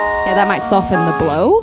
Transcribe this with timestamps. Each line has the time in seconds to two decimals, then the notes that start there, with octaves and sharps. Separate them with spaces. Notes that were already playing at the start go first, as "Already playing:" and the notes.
Already playing: G#3 D#4 F#4 A#5
0.26 D#4 F#4
0.61 A#3
0.93 C#4 G#4 C#5 G#5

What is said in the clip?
yeah, that might soften the blow.